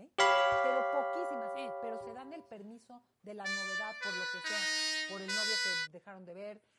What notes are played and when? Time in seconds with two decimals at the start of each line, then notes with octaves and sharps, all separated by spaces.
0.19 G4 C#5 F5 B5
3.45 D5
4.02 B4
4.45 D#4
5.29 B4